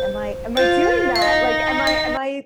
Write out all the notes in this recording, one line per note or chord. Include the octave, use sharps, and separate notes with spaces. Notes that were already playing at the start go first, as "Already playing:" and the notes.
Already playing: C5
F4 C5
F5
D#4 D#5
D#5